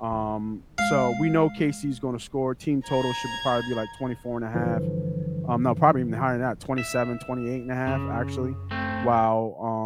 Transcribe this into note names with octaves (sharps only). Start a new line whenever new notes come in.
D#3
G#3 F5
A#5 G#6
G2 D3 E3 F3
E5
F#2 C#3
A3 C4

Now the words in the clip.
Um, so we know KC's going to score. Team total should probably be like 24 and a half. Um, no, probably even higher than that, 27, 28 and a half, actually. While